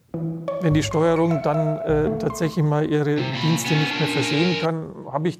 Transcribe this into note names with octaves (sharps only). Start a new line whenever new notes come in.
E3
C#5
G#1
C6
C#7
E5
E5
B1
A3
C6
C3
A#2 B5
B3 C#4
D4 A#4
A#4 G#5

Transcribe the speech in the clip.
wenn die Steuerung dann äh, tatsächlich mal ihre Dienste nicht mehr versehen kann, habe ich